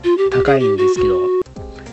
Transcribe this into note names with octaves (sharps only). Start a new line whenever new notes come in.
F4
G4
G4
G#4
G4
F#4
F#4